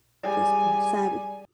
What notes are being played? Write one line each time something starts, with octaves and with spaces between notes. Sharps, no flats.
G3 G4 G#4 D5 G#5